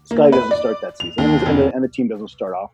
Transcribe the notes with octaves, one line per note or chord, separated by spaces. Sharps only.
A#3
B4
D5
F7
D#2
F1